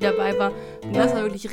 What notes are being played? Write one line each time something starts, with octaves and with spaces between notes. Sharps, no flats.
A4 A#4 C5
B4
D2
A2
C3 C4 B4 C5 E5 F#5
F3